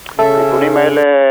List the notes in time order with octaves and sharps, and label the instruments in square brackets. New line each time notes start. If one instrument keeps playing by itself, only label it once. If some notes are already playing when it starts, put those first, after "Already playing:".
[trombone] C#3 [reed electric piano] A4 [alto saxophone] E5